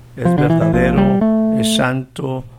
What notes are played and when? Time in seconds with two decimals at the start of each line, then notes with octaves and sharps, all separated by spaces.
0.25 F3
0.38 D3
0.50 E3
0.61 E3
0.73 A#1 A#2 F3
0.97 G3
1.21 A3